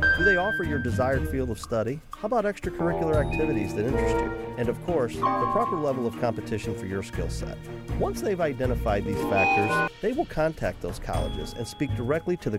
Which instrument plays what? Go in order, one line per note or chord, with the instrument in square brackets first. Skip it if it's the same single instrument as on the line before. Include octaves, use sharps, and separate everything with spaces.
[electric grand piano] G6
[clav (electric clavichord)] E2
[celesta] E4 D#7
[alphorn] A2 [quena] A#4
[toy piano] D5 G5 C6 C#6 D#6
[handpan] C#3 B3 A#4
[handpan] D4 E4 G4 [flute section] G#5 C6
[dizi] G5 [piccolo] D#7
[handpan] E3 A#4 D5 [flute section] G4 D#5 C6 [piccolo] F#6